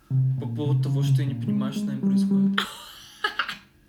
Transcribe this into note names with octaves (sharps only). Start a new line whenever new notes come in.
C3
A#2
C3
C#3
C#3
C3
A#2
G#3
G#3
G3
G3